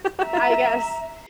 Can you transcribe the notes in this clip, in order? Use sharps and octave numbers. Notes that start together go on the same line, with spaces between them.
E5 A#5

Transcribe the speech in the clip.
I guess.